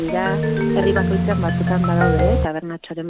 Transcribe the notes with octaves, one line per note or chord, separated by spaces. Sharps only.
A#3 D#5
D#3 A#4
A#3 A4
A#3 G4
A#4
F2 A4
F3
F3
C3
F3
F3
C3
D2 A#4
D2 C5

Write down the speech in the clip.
dira, herri bakoitzean batzutan badaude, eh, tabernatxoren